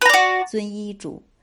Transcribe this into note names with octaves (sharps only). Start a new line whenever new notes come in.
F#4 B4 D5 A#5